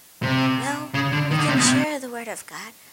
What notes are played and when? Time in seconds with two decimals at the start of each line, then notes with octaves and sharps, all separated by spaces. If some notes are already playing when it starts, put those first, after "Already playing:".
0.23 C3
0.94 C#3
1.12 D3
1.31 D#3
1.39 D3
1.48 C3
1.57 B2
1.66 C3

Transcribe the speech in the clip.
well, we can share the word of God,